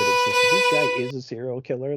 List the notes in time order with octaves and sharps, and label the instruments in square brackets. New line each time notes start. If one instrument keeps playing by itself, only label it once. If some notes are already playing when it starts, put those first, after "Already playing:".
Already playing: [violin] B4
B4